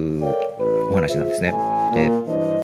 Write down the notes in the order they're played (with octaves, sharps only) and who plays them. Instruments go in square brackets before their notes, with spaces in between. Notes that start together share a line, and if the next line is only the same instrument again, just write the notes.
[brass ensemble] A4 A#4 C#5 D5 F5 G5
A1 B4
F4 G#4 C5 E5
A1 A2 G#5
A#2
F#1 G2 E3 D4 C5 D#5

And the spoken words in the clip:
お話なんですね。えー